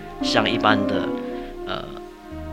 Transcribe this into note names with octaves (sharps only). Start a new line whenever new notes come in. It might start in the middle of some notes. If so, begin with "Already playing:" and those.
C4 D4
C#4 D#4
C#4 D#4
C4 D4
B3 C#4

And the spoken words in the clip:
像一般的呃